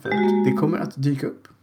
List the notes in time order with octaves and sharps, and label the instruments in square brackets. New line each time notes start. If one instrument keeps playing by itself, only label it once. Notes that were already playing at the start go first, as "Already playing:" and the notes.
[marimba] G4
G#3
F#4
A#3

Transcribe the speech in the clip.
För att det kommer att dyka upp.